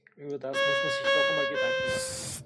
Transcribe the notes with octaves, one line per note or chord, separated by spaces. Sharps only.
C#5
C#5
C5